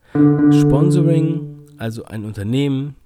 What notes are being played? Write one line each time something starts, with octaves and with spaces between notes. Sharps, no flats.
D3
D3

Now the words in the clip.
Sponsoring, also ein Unternehmen